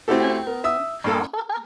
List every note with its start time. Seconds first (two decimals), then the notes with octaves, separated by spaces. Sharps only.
0.08 A3 C4 E4 F#4 G4 A4
0.47 A#4
0.64 E5 D#6 E6
1.04 G2 A#3 A4